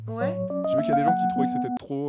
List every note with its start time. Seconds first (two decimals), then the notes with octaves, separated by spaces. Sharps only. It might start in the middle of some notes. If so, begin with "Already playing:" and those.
Already playing: A2
0.21 F#3 C#5
0.50 C#4 D5
0.64 D#5
0.78 A#3 E5
0.93 F5
1.08 F#3 F#5
1.36 B3